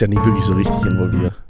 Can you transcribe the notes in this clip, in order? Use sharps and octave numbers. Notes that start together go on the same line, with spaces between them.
B1 A2 A4 C#6
G#3 A#3
A2 F6
G2 B2 F#3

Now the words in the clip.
du ja nicht wirklich so richtig involviert.